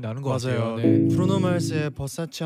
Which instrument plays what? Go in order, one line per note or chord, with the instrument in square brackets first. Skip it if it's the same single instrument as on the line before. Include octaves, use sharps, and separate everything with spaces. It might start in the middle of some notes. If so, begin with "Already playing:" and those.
[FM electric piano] A2 C#3 E3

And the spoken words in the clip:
나는 것 맞아요. 같아요. 네. 브루노 마스의 Versace